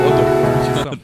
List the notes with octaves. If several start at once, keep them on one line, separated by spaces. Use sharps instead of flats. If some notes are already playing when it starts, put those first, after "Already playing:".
Already playing: C#2 B2 F#4 G#4 A4
E4
F#4
C#2 B2